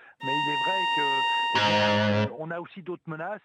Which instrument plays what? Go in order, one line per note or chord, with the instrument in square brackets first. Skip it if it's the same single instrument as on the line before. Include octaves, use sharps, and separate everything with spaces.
[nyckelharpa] A#5
[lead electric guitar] G#2